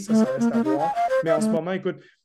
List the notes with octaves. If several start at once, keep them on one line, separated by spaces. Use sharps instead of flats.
A3
C5
A#3
A#3
D#4
G#5
F5
C5
E5
A3